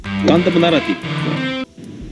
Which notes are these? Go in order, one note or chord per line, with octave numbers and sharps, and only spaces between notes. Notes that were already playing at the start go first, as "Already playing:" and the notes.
G2
D#3 G3
E4 F4
D3 E3
C4